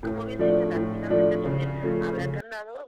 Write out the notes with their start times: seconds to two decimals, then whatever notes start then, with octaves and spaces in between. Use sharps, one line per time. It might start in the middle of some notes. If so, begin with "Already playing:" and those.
0.03 A2
0.39 F3 A3 D4
0.75 A2
1.10 F3 A3 D4
1.46 C#3
1.82 F3 A3 C#4
2.17 C#3